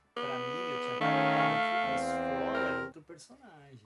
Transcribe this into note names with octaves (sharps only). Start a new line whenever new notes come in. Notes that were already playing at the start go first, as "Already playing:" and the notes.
B3
D#3 A3 C#4 F5
E2 C4
A#4